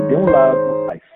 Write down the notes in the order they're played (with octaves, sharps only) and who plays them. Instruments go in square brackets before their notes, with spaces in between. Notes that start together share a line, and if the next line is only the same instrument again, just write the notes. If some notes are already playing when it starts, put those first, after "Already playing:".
Already playing: [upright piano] D#3 G#3 D#4 [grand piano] C#5
[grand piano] C5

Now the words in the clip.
de un lado hay